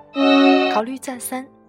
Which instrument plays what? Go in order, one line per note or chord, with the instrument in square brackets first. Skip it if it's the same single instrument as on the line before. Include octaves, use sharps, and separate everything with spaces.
[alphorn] C#4 [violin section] F#4 D#5 E6